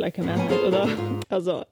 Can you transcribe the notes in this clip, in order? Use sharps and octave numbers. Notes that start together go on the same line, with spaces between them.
G#2 G#3 B3
A#3 B3 C#4 E5 G#5
B3 E4 F4 G#4 A4 C5
B2 E4 A4 A#4
B2 D3 A3
G#2 F4